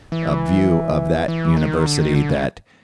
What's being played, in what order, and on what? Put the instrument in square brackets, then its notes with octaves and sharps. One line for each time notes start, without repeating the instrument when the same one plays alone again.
[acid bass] E3
E3
D#3
D3
D#3
D3
C#3